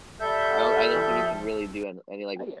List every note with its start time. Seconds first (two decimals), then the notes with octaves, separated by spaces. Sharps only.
0.20 G3 A4 E5 G6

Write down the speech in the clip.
I don't. I don't think you can um, really do any, any like